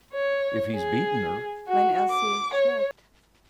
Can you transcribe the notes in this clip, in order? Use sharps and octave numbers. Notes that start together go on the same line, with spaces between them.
C#5
G#4
F#4
D6
C#5